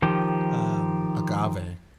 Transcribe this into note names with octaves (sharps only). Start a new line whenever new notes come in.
D#3 F3 G4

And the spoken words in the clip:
Um, agave.